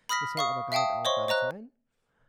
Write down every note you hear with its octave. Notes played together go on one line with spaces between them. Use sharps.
B5 D#6 F6 A#6 B6
F5 C#6 D#6
E5 F5 G5 A5 D#6
C5 C#5 D#5 C6 C#6
C5 D#5 A#5 F#6